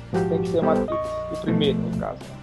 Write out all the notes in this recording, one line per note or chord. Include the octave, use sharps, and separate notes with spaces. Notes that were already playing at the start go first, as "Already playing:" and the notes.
G#2 F3 F#4 G4
G3 B3 G4 A4 C5
D#5 C#6
C#2 B2 F3 A3